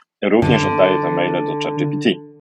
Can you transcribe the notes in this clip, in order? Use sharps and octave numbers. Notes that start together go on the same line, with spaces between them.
D3